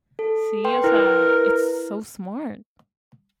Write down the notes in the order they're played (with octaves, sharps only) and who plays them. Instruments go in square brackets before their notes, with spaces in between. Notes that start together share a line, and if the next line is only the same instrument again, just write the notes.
[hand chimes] A4
B4 G5 C6
[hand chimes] E4 B4 [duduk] A#4